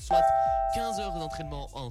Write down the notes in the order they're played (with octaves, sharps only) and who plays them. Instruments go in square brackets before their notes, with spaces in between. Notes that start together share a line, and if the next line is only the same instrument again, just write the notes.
[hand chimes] E5 G5